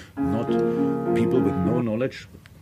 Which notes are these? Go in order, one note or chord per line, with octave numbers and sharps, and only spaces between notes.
C#3
F3 A#3 F4
C#3
F3 A#3 F4
C#3
E3